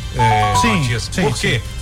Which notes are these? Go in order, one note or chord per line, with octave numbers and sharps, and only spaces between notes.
A5
F#5
C#6
B5
C#6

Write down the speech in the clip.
é, Sim, Matias. sim, porque